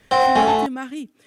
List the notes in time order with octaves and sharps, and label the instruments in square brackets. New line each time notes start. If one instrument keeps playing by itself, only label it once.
[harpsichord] C4 [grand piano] F#5
[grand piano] G5
[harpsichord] A3 [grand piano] G#5
[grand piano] A5